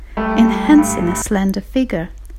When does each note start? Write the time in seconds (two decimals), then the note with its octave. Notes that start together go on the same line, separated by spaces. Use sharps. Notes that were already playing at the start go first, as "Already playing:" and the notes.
0.17 G3 A3
0.48 G3
0.78 G2